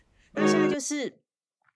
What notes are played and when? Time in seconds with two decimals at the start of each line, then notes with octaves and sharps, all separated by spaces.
0.37 D#3 G#3 D#4 F#4 C#5